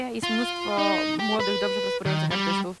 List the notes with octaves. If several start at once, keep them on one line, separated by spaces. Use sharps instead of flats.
F4
D#4
G4
B4
D#3
G3